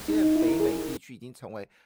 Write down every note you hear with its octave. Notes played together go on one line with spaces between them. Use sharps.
D#4
D#4
E4
A#4
G#4